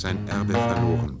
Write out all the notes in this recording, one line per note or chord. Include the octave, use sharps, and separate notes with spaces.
G#2
G#2
A#2
A#2